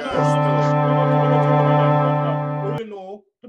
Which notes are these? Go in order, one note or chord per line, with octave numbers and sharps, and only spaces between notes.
D3 C4